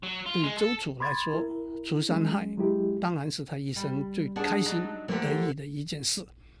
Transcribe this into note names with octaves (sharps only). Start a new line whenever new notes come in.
F#3
F4
G#3
A4
B5 C6 D6 G#6 A6
E4 A#4
F#3 G#3 C#4
F#3 G#3 E4 G4
G3
D4 G#4 F#5 A5
F#3 D4 D#4
D3 F3 A3 A#3 G4